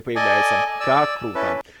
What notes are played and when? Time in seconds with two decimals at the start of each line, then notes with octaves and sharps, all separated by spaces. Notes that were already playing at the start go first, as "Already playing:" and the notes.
0.16 A4 D5 D#5 G#5
0.80 D5 E6
1.35 C#4 E4 A4 B4